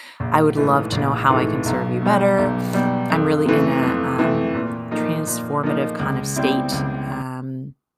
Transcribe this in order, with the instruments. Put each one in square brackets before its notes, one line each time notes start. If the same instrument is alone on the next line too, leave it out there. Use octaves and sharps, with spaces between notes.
[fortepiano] A#1
G#2 E3 A3
A#1
G#2 E3 A3
B1
B2 G3
B1
B2 G3
F2
C3 E3 A3
F2
C3 E3 A3
A#2
F3 A#3 D#4
A#2
F3 A#3 D#4
C#2
B2 G3 C4 E4
C#2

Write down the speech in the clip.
i would love to know how i can serve you better i'm really in a um transformative kind of state um